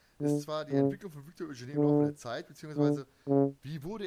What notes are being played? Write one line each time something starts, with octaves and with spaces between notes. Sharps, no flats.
D3
C#3
D3
D3
C#3